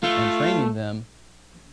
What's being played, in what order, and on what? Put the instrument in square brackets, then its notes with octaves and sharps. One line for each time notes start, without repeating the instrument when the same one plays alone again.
[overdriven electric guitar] A3 [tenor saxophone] F4